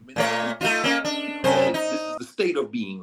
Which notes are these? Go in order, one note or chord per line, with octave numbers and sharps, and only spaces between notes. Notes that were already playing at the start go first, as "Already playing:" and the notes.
A#2 A3 C#5
A3 D#4 F4
A#3 C#4
D4
F#2 C3 C5
D#4